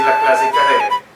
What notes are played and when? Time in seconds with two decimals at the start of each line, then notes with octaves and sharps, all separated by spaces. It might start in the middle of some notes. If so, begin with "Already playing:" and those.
Already playing: A5
0.52 B5
0.80 G#5
0.90 B5